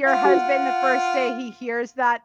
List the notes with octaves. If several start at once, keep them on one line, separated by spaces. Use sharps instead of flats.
F4 F#5